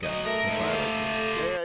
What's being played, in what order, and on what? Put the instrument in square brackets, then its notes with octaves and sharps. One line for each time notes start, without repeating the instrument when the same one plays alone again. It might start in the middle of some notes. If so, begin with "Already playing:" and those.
[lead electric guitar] F#3 D#5
[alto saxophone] A3 [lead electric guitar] A#4
[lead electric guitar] G#2
F4 G4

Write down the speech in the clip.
guy. That's why I liked it. Yeah,